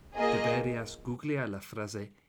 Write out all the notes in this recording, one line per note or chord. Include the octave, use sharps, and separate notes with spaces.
A#3 F4 G#4 D#5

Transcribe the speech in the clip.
deberías googlear la frase